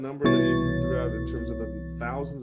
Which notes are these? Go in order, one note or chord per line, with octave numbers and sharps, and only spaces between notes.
C2 B2 E3 C#5 A6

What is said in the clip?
number that you threw out in terms of the thousands